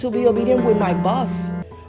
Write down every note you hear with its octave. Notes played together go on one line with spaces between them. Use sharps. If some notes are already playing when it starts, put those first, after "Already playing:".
G#3
G3
F3
F3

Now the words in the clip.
to be obedient with my boss